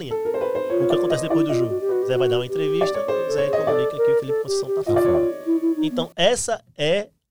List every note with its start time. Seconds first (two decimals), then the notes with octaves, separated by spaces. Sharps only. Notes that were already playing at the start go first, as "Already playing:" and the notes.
0.11 A4
0.25 A#4
0.34 C5
0.41 B4
0.55 C5
0.70 F4 C#5
0.80 C#5
0.90 D5
1.10 D#5
1.30 E4 D5
1.49 F4 D#5
1.70 F#4
1.81 G4
1.89 F#4 B4
2.03 G4
2.14 F#4
2.49 G4
2.81 D5
2.94 C#5
3.08 G#4 C5
3.28 A4
3.38 C#5
3.48 G#4 D#5
3.67 A4 D5
3.97 A#4
4.28 A4
4.47 G4
4.67 G4
4.86 F4 D#5
4.96 D5
5.05 C#5
5.14 D5
5.46 E4
5.61 E4
5.76 D#4
5.91 B3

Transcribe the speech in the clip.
linha. O que acontece depois do jogo? O Zé vai dar uma entrevista e o Zé comunica que o Felipe Conceição tá, tá fora. fora. Então, essa é,